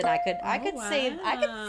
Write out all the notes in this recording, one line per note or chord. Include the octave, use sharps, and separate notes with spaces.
F5